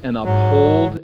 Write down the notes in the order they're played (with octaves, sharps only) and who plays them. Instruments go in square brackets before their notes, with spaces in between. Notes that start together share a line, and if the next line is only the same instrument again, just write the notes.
[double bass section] G#2 [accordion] F#3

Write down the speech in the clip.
and uphold